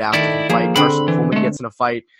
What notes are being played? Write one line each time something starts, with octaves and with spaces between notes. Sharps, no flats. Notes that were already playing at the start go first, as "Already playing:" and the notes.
D#3 A3 E4 D5
F3 A#3 G#4
D3 C4 B5
E3
G#3 A3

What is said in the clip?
after for the fight. Karson Kuhlman gets in a fight.